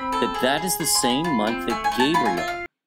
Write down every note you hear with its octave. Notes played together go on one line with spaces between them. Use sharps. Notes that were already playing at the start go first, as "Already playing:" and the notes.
Already playing: C4 B5
A4
G#4
G#4
G#4 C6
C6
G#4
B5
F4
C4
A3 G#5
G#5
A3
A5
F4 B5
G#5
F4 E5
F5